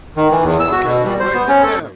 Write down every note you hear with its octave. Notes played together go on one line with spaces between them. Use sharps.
D#3
E3
E2
E6
F#4
B2
G3
C5
B3
C#4
A4